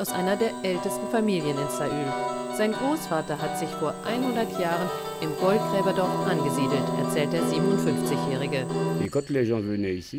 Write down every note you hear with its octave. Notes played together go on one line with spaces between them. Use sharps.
B2 G3 F#5
G5
B2 G3
B2 G3 G5
E5
E5
F#5
B2 G3 F#5
E5
F#5
F#2 D#3 G3 F#5
G5
F#2 D#3 G3 F#5
E5
F#2 D#3 G3
F#5
E5
F#2 D#3 G3 D#5
A4
A4
G4
E2 B2 G3 F#4
E4
D#4
E2 B2 G3 E4
G4
E4
C4
E2 B2 G3 E4
G4
E2 B2 G3 A4
G4
G4
F#4
E2 D#3 G3 F#4
E2 D#3 G3 G4